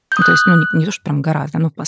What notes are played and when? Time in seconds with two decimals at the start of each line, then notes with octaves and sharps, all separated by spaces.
0.12 G6
0.17 D#6
0.22 F#6